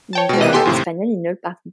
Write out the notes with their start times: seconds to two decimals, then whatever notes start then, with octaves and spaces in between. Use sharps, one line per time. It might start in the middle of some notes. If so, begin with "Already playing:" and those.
0.13 C#5 G5 A5
0.29 B2 G#3
0.41 C3 E3 A#3 D#5 F#6 D#7
0.53 B3 G4 A4 G5 G#5 C6
0.65 D#2 A2 C3